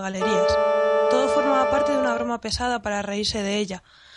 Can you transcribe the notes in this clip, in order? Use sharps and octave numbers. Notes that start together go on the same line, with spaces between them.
G#3 A3 A4 D5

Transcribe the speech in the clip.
galerías. Todo formaba parte de una broma pesada para reírse de ella,